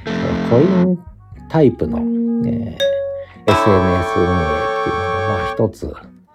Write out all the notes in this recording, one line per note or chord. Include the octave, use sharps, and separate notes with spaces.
F2 A3
A#3
C#5
D3 E4 A4 C#5 G5 C#6 D6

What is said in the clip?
えー、コインタイプの、えー、SNS 運営っていうのもまあ一つ、